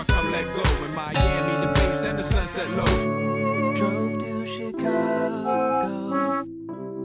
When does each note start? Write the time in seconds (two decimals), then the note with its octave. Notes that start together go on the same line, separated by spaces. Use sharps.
0.09 B4
1.14 D3 C#4
2.64 A2 C#5
4.82 F4 B4 E5
5.44 C5 F#5 G#5 E6
6.09 C#4 E6